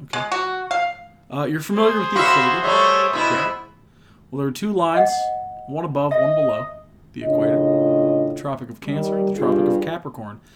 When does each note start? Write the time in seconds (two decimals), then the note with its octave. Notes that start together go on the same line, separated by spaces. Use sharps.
0.13 G#3
0.32 F#4
0.71 F5
1.73 G#4 C5
2.16 F#4 E5 F5 B5 C6
2.63 G3 A3 C#5 E5
3.13 B2 E4 B5
4.94 D#5 F#5
6.11 D#5 E5
7.24 A2 C#3 D4 F4 D#5
8.86 D#2 D#3 G3
9.36 G2 G3 F4 G#4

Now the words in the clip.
Okay. Uh, you're familiar with the equator, Yeah. right? Well, there are two lines, one above, one below the equator. The Tropic of Cancer, the Tropic of Capricorn.